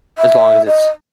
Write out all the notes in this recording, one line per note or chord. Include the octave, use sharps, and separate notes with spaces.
E5
D#5